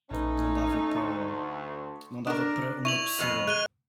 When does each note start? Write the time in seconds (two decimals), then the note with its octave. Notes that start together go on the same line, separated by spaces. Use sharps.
0.11 A#1 A3 C#4 D#4 B4
0.96 D2 A5 C6 C#6
2.27 D4 A#4
2.85 E4 C#6 F7 F#7
3.19 F2 B2
3.47 G#3 F#6 D#7 G7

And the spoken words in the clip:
Não dava para não dava para uma pessoa